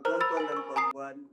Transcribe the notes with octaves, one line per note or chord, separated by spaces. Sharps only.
A#4 C5 A#5 F6
B5 E6 A6
A#4 G#5
C#6 E6
G#5 A#5 D#6 C7